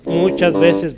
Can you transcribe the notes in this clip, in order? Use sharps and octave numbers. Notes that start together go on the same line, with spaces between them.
C#2
A1
G2